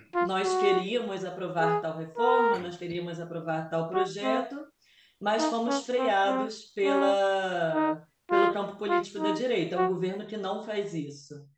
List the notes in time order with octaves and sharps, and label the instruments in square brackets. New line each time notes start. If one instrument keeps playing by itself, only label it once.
[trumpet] F4
F#4
G#4
A#4
F#4
C4
D#4
C#4
C4
C4
C#4
D#4
F4
F4
D#4
F#4